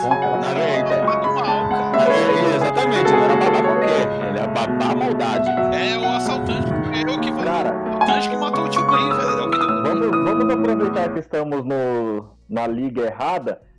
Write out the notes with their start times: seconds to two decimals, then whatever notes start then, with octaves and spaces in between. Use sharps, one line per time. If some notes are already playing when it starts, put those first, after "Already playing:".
Already playing: F#3 G#5
0.11 C#3 G#5
0.22 F#5
0.34 F#3
0.56 A3 E5
0.73 D#5
0.79 C#3
0.90 D#5
1.02 C#2
1.07 C#6
1.24 C#3 B5
1.47 G#3 A5
1.70 G#3 F#5
1.93 D#2 E5
2.06 B4
2.10 C#5
2.16 E3
2.27 B4
2.39 C#3 B4
2.61 C#3 G#4
2.78 G#4
2.85 C#3
2.96 F#4
3.05 G#3 A4
3.13 G#4
3.30 D#2 F#4
3.46 A4
3.52 D#2
3.64 C#5
3.75 B3
3.82 D#5
3.98 C#2
4.21 C#2
4.44 A3
4.67 B2
4.89 C#2
5.12 A3
5.34 B2 E5
5.46 F#5
5.57 F#3 E5
5.80 B2
6.03 B2 F#5
6.25 C#2
6.49 C#2
6.71 D#3
6.94 D#3
7.17 D#2
7.40 F#3
7.63 A3
7.86 A3
8.01 G#5
8.08 G#3 F#5
8.31 B3
8.53 C#3 C#6
8.76 C#3 C#6
8.89 C#6
8.93 D#6
9.00 C#3
9.11 E6
9.23 B3
9.28 D#6
9.45 E3
9.53 E6
9.61 D#6
9.68 A2 E6
9.91 E3
10.13 E3 D#6
10.36 A2
10.58 A2
10.82 E2